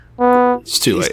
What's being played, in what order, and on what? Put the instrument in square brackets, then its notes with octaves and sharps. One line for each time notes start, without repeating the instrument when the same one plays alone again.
[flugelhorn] B3